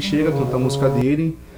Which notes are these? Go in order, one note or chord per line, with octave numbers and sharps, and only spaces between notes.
G3
D#3
C#3
B2
C#3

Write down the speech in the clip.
chega, canta a música dele,